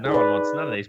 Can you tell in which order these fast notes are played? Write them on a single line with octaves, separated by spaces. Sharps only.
G#4 D#4 D5 B4